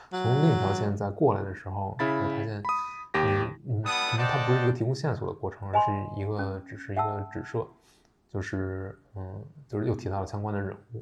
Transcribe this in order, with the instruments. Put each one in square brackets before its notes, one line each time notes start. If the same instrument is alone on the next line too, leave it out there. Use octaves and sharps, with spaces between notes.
[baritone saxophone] F#3
[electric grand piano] C#3 E4 B5 A6
B5 D#6
D#2 G4 A#6
[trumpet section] G3 B3 E4 F#5 A5 D#6
C5 D5 D#5 F#5 G5 A5
[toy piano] D#5 G#5 B5 C6
C#4
E5 F#5 A5 E6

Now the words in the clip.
从另一条线再过来的时候，你会发现你你可能它不是一个提供线索的过程，而是一个只是一个指涉，就是嗯，就是又提到了相关的人物。